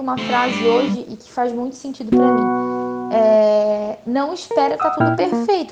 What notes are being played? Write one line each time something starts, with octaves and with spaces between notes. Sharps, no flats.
A3 C5
A4 D#5
G3 D4
B3 F#4
A#4
F#5 D#6 E6
A#2 E4 G5 F6
D4 F4
A#3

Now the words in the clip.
uma frase hoje e que faz muito sentido para mim. É, não espera estar tá tudo perfeito,